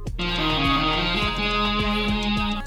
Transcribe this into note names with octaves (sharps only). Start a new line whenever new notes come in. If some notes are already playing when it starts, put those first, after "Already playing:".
F3
D#3
C#3
D#3
F3
G#3
G#3